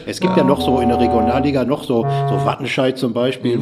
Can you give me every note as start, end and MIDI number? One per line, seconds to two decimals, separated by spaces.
0.21 0.52 54
0.55 1.67 40
2.01 2.52 49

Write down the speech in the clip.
Es gibt ja. ja. noch so in der Regionalliga noch so, so Wattenscheid zum Beispiel, mhm.